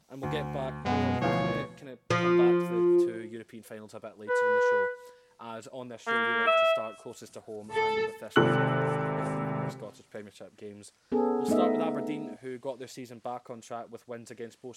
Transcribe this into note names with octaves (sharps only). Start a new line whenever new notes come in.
D2
F#2 B2 G#3 B3 F#5
A1 D2 E3 F3 C#5 F5
F3
B4
A#3
E5
A4
G#1 C3 A4 F#6 F#7
B3 C#4 G#4 A4
A3 B3 D#4 D#5 E5